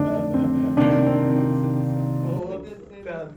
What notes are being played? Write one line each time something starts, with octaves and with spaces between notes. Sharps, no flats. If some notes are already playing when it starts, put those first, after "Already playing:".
Already playing: F2 D3 A3 D4 D#4
C4
C3 D#3 A#3 D4
C4